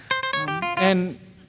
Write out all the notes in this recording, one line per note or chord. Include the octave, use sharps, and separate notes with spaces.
C5
C5
C#5
G4
F4
F4